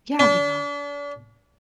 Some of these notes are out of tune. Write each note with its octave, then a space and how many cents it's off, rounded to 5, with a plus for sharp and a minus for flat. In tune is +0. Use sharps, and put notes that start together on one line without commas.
D4 -40